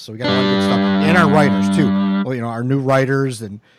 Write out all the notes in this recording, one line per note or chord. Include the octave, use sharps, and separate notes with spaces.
G3 D4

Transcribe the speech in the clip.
So we got a lot of good stuff, and our writers too. Well, you know, our new writers and